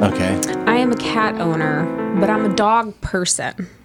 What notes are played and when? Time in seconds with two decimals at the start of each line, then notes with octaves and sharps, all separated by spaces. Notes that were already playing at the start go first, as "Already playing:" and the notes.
Already playing: D#3 F#3
0.12 C4
0.30 D#3
0.49 F#3
0.67 D#3
0.86 C4
1.05 D#3
1.23 A3
1.41 E3
1.61 C4
1.79 E3
1.98 A3
2.17 E3
2.34 C4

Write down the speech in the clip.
Okay. I am a cat owner, but I'm a dog person.